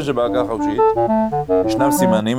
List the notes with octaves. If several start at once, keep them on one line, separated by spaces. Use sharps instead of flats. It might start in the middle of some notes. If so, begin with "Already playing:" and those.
G2
D4
A4
A#2
A3
D3
F#2
A2
D4
F#3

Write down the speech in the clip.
שבהכרה חושית, ישנם סימנים